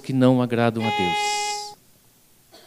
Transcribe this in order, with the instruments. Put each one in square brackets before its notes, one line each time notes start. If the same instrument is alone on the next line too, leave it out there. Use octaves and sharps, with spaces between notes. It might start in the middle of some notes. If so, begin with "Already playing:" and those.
[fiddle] G#4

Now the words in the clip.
que não agradam a Deus.